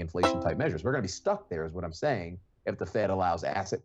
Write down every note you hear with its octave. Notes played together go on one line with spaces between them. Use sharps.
C4 E4 E5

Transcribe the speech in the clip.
inflation type measures. We're going to be stuck there, is what I'm saying, if the Fed allows asset